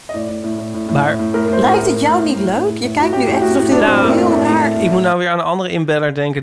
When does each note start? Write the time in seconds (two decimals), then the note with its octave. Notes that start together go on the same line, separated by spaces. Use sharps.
0.09 D#5
0.14 A2 D5
0.29 A2
0.44 A2
0.58 A2
0.74 A2
0.89 A2
1.03 A2
1.19 A2
1.34 A2 A#4
1.48 A2 C5
1.64 A2
1.74 A2 A#4
1.94 A2
2.08 A2
2.23 A2
2.37 A2
2.53 A2
2.67 A2
2.83 A2
2.98 A2 F#4
3.12 A2 G4
3.27 A2
3.34 G4
3.42 A2 F#4
3.58 A2
3.71 A2 D4
3.86 A2 C4
3.97 C4
4.02 A2 A#3
4.17 A2 A3
4.31 A2
4.47 A2
4.62 A2
4.76 A2
4.91 A2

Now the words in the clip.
Maar Lijkt het jou niet leuk? Je kijkt nu echt alsof dit een Nou, heel raar... Ik, ik moet nou weer aan een andere inbeller denken...